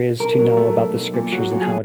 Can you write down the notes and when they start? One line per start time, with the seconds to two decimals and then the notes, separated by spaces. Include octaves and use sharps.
0.20 B1 A#4
0.39 F#3
0.57 A3
0.76 B1
0.96 B1
1.14 A#2
1.32 F#3
1.51 A#2
1.62 G#4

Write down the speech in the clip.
is to know about the scriptures and how it